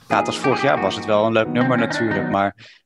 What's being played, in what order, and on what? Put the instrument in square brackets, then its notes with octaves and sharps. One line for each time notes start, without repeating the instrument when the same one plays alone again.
[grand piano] F3 A#3 D#4 [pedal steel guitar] G#4
[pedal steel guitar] G4
G#4
G4
[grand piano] F3 A#3 D#4 [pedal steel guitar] F#4
[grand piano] D#3 F#3 B3
[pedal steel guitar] C4
C#4
D#4
D4
[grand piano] D#3 F#3 B3 [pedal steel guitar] D#4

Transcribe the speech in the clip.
Ja, het was vorig jaar was het wel een leuk nummer natuurlijk. Maar